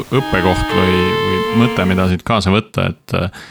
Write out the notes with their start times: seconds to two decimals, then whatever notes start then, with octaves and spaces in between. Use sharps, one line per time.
0.17 D#4 G#5
0.68 A4 C6
1.46 A#3